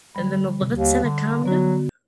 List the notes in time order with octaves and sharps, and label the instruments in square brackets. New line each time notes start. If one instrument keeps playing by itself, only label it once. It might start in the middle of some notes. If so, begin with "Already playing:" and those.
[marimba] D3 G3 B5
[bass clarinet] D#2
D3
[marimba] D3 B3 F#4 [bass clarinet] F#3